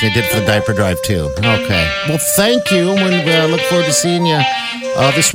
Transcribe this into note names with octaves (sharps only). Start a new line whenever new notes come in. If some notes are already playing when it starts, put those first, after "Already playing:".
Already playing: D4
C5
A#3 C5
G3 F5
D5
F4
A#3
G4
D4 A#4
C4 C5
D5
F5
A#5
C4 G5
A#3
C5
A#3
G3 D5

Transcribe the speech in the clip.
They did it for the diaper drive, too. Okay. Well, thank you. And we uh, look forward to seeing you uh, this